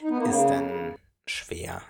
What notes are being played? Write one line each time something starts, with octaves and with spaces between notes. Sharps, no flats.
D#4
B3
A#3
C#3